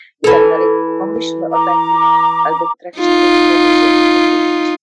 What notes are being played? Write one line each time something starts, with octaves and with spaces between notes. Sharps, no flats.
E3 A4
A#5 D6
D#4 F4